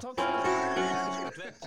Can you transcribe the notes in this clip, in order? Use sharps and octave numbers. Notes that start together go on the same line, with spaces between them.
C4 C#4 E4 F4
E4 F#4 A4
F#3 C#4 F#5